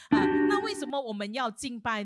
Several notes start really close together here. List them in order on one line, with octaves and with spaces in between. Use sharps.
D4 F#4 G4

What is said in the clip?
啊，那为什么我们要敬拜？